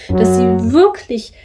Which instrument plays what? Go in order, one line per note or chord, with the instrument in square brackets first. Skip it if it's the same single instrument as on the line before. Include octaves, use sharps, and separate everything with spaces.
[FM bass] F#2 [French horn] F#3